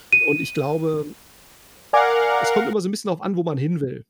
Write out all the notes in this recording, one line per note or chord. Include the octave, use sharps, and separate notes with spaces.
D#7
A#4 D5 F5 F#5 G#5 D6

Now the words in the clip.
und ich glaube, es kommt immer so ein bisschen darauf an, wo man hin will.